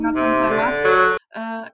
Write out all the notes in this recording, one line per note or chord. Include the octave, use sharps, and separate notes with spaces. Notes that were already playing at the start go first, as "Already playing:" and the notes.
Already playing: D#4
C3
D3
F#3 A4